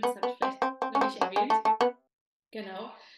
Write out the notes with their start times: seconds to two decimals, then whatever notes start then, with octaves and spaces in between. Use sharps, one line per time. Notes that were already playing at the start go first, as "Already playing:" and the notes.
0.03 B3
0.23 B3
0.42 C4
0.62 C4
0.82 C4
0.95 C#4
1.01 C4
1.21 F#3
1.36 G#3
1.50 A3
1.65 A3
1.81 B3